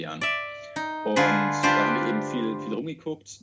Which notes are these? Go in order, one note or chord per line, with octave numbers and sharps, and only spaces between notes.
D5 E5
D#4
D3 F4 G#4 B4
D4 F4 G4 B4 C5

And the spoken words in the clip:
Jahren. Und da habe ich eben viel, viel rumgeguckt